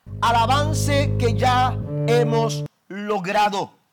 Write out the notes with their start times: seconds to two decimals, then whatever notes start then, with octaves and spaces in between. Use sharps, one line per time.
0.10 G#1
1.85 D3